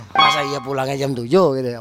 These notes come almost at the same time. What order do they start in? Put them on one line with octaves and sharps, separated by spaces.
G5 C#6 D#6 C6